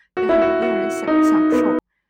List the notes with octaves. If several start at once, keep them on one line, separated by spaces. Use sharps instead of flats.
F#4
E4
F#4
F#4
D#4
B3